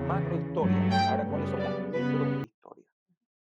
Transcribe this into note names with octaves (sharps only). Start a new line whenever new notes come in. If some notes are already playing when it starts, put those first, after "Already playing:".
Already playing: E2 C#3 E3
G2 F#3 A3
G5
F#2 C#3 G3 B3
D5
C#3 G3 B3 B4